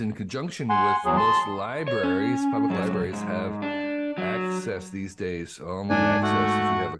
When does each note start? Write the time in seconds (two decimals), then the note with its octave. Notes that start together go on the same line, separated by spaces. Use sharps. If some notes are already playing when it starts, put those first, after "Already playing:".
0.70 F#5 G#5 C6
1.05 E2 F#3 G#4
1.17 A5 C6
1.88 C#5
2.04 C#4
2.70 F#3
3.13 G#2
3.62 D4
4.18 F#3
5.90 G#2 D4 D#4 G#5
6.23 A3 F#4 F#5